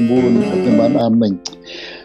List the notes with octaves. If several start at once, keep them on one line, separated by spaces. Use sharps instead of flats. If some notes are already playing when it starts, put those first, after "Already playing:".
Already playing: D#3
F#2 F#3
G#3
D3
F#3
F#2
D4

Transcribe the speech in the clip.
9ដែលខ្ញុំបានអានមិញ